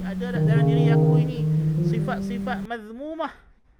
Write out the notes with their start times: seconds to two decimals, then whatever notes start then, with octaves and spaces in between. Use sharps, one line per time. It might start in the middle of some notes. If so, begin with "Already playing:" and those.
Already playing: F#3
0.35 D#3
0.45 C#3
0.56 C#3
0.76 D#3
0.90 D#3
1.03 D#3
1.17 D3
1.37 D#3
1.58 E3
1.78 F3
1.99 G3